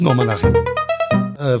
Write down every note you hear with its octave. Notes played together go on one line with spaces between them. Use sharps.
G#4
G#4
G#4
E2 B2 G3 A#4
A#4
B4
D#5
E5
E5
B2 G3 D#5